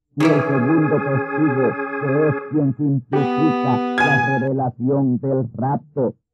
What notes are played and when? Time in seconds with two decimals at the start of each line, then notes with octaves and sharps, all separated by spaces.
0.20 D#3 E3 C#4 E4 G#4
3.13 B3 G4
3.98 G#5 G#6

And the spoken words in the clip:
y el segundo testigo que es quien simplifica la revelación del rapto.